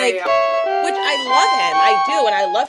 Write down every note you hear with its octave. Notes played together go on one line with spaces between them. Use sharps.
C#5 E5
G4 F5
B5
G5 C6
G5 C#6
G#5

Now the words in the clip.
Like, yeah. which I love him. I do, and I love